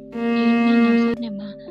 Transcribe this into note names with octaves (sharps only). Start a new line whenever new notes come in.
A#3